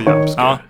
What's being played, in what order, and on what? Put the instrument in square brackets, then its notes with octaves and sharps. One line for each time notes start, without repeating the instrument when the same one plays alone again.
[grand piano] D#3 C#5